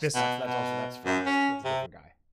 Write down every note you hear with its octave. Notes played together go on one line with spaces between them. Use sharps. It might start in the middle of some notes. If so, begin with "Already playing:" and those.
B2
B2
F#2
C#4
C3